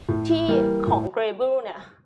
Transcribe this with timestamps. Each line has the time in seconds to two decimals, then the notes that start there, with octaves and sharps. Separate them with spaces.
0.09 A2
0.48 E3 G3 A#3
0.87 A2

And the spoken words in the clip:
ที่ ของ g r a b l e เนี่ย